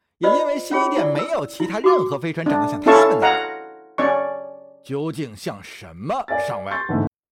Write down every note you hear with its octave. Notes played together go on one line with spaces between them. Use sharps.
F4 C5 D5 D#5
C#4 F4 G#4 C#5
E4 D5
E4 E6
E4
F#4 D6
D4
C#4 E4 A4 F5 A5 C#6
F5 F#5 A#5
C#4 D5 C#6
A#4 D5 G#5 A6
C6 C#6 G6 A6
G#2 D3 E3 A3 B3